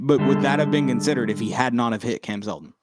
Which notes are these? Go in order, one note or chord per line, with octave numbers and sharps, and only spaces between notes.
D3 G3 G#3 A4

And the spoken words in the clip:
But would that have been considered if he had not have hit Cam Seldon?